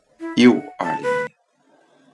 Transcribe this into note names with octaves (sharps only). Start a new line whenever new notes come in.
E4
F#5
A5
B4